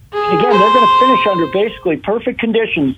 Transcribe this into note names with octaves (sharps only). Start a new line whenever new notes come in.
G#4
C5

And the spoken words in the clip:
again, they're going to finish under basically perfect conditions.